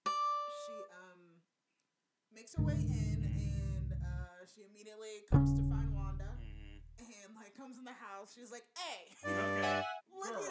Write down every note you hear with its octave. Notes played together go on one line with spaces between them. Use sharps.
D5
C2 G#2 D3 D#3
D#1 C#3 C#4
G2 D5
E5 F#5 G#5